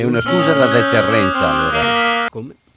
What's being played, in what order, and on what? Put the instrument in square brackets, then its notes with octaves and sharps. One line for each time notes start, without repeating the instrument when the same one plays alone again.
[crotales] F6
[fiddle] C#4 [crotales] E6
[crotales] D#6
F6
F#6
G#6
G6
F6
E6
D6
D#6
[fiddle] C4 [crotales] F6
[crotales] F6
F#6
[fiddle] A#3 [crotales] G6
[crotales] A#6
B6